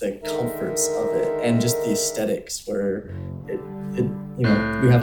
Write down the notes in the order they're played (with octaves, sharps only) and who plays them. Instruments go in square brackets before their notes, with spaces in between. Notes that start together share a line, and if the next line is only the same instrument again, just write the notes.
[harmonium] D3 D#3 G#3 D#4 A#4 E5
[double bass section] F#1
D3 G3
[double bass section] C2 [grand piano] A2 [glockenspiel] F#6 G6 C7